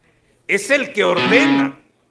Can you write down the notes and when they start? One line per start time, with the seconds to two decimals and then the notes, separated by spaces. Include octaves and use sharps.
1.18 B2
1.26 F#2
1.33 C#3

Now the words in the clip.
es el que ordena,